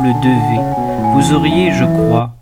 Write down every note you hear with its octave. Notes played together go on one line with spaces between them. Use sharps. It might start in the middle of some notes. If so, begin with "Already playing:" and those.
Already playing: F#5 G#5
D3 A5
A5
D3
F#5
C#3 C#5
G#5
B2
C#5
A2
G#5
E2 E4
E4
F#2 E5
E5
E3 E5
A4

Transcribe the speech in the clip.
le devez, vous auriez, je crois,